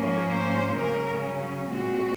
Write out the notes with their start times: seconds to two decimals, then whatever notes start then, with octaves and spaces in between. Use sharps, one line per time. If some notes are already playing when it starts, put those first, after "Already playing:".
Already playing: G#2 F3 A#3 C#4
0.29 C5
0.75 C#3 F#3 C#4 A#4
1.69 A#2 G#3 C4 F#4